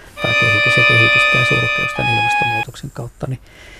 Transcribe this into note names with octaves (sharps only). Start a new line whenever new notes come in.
D5 D#6
G#5